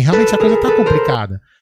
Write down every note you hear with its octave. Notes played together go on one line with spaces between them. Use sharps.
A4 B4
G#4 A#4
A4 B4
A#4 C5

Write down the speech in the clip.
realmente a coisa tá complicada.